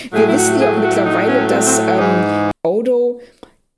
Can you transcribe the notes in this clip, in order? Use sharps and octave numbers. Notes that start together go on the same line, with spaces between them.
A2 F#3 A3 G#4
E4
F#4
G#4
F#4
E4
D#4
C#4
C4
C4
G#2 E3 G#3 D#4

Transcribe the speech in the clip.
wir wissen ja auch mittlerweile, dass ähm, Odo